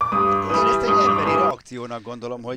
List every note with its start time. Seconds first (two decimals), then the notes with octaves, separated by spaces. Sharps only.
0.01 D6
0.12 G2 D#6
0.50 E3 G3 D#6
0.88 G2 D#6
1.07 D6
1.25 E3 G3 D#6